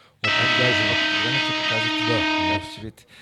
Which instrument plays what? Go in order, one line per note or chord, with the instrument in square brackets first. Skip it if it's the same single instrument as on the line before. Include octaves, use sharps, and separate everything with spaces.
[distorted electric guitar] D#4 E5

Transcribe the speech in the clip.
Opet Ajde, kažem. Vidiš, opet, vreme će pokazati da, kako jes. će biti.